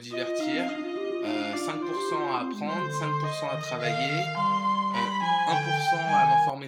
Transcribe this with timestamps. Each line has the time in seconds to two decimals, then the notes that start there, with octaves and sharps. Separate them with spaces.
0.11 F4 D#5
0.26 F4
0.40 D#4 F5
0.54 C4
0.69 D4 D#5
0.76 D#4
0.83 F4
0.97 G4
1.11 F4
1.25 D#4 F5
1.39 D4
1.53 F4 D5
1.75 D#4
1.82 F4 C5
1.96 G4
2.10 F4
2.38 C4
2.53 G#3
2.67 G3 C5
2.81 D3
2.95 C5
3.24 D#5
3.52 D#3
3.66 D#3
3.80 D3 F5
3.94 D#3
4.09 D3
4.23 D#3
4.37 G3 C6
4.94 B5
5.22 F3 G#5
5.50 D3 G5
5.93 D#3
6.07 G3 G#5
6.21 D#3